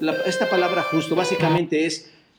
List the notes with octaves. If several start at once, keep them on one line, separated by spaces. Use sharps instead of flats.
C5
D5
B4
D#3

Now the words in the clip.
esta palabra justo básicamente es